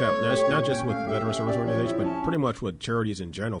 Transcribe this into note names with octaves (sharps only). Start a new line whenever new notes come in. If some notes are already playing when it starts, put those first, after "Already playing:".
Already playing: C#5
A3
G4
A#2
C#4 G5
A3 F5
G4 E5
C#4 E5
G4 D5
F3 C#5
E4 E5
G5
C#4 A5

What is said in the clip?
at not, not just with veteran service organizations, but pretty much with charities in general,